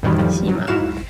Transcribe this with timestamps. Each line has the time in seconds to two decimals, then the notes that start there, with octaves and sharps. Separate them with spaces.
0.03 F2 A2 D#3 E3 F#3 G3
0.18 A2 F3 G3
0.48 F#3
0.67 G#2 E4 F#4 F5 E7